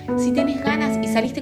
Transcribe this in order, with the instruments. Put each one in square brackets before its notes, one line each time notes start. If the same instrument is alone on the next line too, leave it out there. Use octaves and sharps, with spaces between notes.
[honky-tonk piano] B3
E5
[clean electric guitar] A3